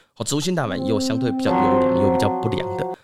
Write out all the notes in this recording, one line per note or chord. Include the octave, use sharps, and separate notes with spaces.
C4
F3 F#3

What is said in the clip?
哦，植物性蛋白也有相对比较优良，也有比较不良的。